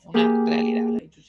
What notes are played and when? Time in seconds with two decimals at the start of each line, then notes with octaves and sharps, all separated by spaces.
0.14 A#3 G4 G#4